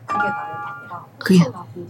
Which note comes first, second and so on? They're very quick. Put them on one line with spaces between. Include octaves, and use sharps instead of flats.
D6 G#5 F6